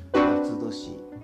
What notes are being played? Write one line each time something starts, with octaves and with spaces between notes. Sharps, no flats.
C4 D4 F#4 B4